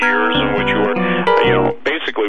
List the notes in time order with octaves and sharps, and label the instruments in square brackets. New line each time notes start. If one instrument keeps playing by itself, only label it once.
[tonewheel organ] B3 [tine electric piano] A#5 F6 G#6
[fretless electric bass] C#2 [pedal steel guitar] C4 D4
[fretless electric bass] C#2 [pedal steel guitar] G3 B4
[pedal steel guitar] F3 F#4 D5 [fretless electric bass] F#3
[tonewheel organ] G#4 B4 D5 [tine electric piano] A#4 [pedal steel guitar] B5
[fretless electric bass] C2 C3 [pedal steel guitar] A#3 D4 E4 [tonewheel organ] F#4